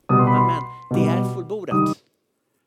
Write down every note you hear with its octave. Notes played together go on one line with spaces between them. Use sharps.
B2 G3 D#6
C6
B5
C6
B2 G3
D#3 G3 D#6